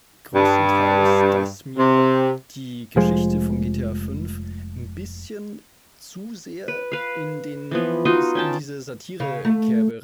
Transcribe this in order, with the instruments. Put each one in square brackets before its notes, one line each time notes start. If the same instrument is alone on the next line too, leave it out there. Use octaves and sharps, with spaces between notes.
[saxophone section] G2
C3
[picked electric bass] F1 F3 G#3
[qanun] B4
B4 F5
E3 F3 B3
D#4 F4 F#4 D#5
C#4 G5 A5
[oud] C#3
A3